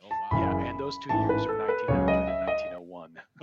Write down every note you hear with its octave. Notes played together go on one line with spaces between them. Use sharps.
A5
F#1 F#2 C#3 E3 B5
A1 G#2 E3 A5
B4
A4
B4
C#2 C#3 F#3 C#5
D#5
E5
D#5